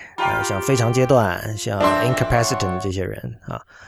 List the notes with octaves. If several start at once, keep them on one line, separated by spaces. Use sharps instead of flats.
F4 G4 G5 A#5 B5
F2 E3 C4 D4 E5 C6
C#5 F#5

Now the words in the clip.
呃，像非常阶段、像 Incapacitant 这些人啊。